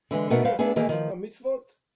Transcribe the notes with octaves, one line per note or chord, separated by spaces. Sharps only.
D3 E3 F3 G#3
B2 A3 B3 A#4 F#5
G3 C5 F5 F#5
A3 B3 D4 G#4
D#3 E3 A#3 G#4
D#3 F3